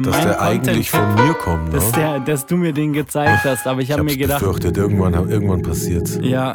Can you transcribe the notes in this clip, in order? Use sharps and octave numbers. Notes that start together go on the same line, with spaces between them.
B2 E3 E4 F5
A#3 E4 F4
D4 A#4 B4
C#4 G4
G#5
A2 D#3 F3 F#3 G#4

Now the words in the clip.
Dass mein der eigentlich von mir kommt, ne? dass, der, dass du mir den gezeigt hast. Aber ich ich habe mir gedacht, befürchtet, irgendwann, irgendwann passiert's. Ja,